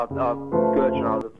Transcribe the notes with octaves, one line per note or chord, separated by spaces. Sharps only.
C#3
F3 A3 F4 B4
C#3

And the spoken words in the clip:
a kölcsön adott